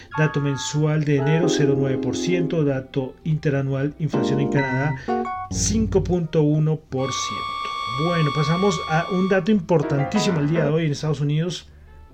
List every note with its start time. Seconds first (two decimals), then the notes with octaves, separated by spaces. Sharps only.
0.11 A5 C#6 D#6 F6 G#6
1.17 G#4 A4 E5 G#5 A#5 F#6
1.43 C4 D#4 F4 G4 G#4
4.13 G#3 A#3 D4 F4 G4 A#4
4.56 C3 A#5 B6
5.08 A#3 F#4 G#4 F#5
5.25 F#5 C#6
5.51 A1 F#2
7.01 C#6 D6
9.82 D#4 E4 F#4 A#4
9.97 G1 C5 F5 G5 B6
10.14 A3 B3 G#4 D#5 F#5 B5
10.27 F#2 F#6
10.40 D#2
10.55 G#3 A#3 A#4 C5 C#5 E5